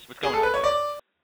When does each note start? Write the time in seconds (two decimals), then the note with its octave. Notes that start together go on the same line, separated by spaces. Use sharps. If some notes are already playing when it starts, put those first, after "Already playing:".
0.23 G#4
0.33 A4
0.43 B4
0.54 C#5
0.64 D5